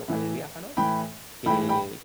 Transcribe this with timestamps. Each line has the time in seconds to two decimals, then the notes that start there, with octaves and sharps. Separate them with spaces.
0.08 A2 E3
0.77 A2 E3 G5 B5
1.46 E3 G5 B5
1.50 A2
1.69 G5 B5